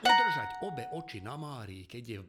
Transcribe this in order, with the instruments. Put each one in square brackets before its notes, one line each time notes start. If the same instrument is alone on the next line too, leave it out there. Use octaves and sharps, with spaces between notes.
[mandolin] F#5 A#5